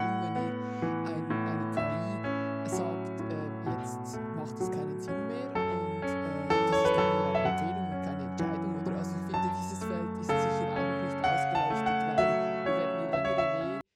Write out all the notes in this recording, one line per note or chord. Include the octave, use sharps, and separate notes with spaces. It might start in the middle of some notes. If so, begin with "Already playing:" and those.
Already playing: A2 F#5
B3
E3
A2
A2 E5
C#4
F#3
A2
B2
A3
F#3
C#4
F#2 A4
C#4
E3 A4
C#5
B4
F#2 A4
E5
F#2 F#5
C#4
E3
F#2
F#2 A5
A3
C#3 A4
C#4
C#3 F#5
A5
A3
F#5
F#3 E5
C#4 C#5
C#3 E5
C#5
E5
C#4